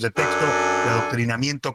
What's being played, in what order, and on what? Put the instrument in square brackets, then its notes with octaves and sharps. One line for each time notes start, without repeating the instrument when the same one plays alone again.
[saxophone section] F#2 [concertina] D4 A4 G#5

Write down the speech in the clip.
de texto de adoctrinamiento